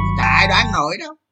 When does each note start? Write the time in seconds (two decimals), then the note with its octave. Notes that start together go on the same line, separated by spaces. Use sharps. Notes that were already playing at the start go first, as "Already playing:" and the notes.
Already playing: G1 G2 D#3 F#3 B5 C#6
0.23 G5 A5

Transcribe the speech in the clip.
Chả ai đoán nổi đâu.